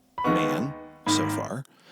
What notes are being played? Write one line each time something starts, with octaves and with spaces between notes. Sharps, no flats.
B5
D#2 D#3 G#3 B3 C#6
G#1 G#2 D#3 A#3 B5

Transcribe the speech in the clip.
man so far,